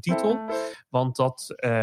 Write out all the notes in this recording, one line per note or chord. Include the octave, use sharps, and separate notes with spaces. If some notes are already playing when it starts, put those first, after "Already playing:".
C4 E4 A4
A3
E4 A4 C5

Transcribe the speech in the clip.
titel. Want dat,